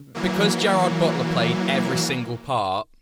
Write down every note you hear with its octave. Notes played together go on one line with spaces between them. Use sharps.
E3 F#3 A#3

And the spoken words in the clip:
because Gerard Butler played every single part.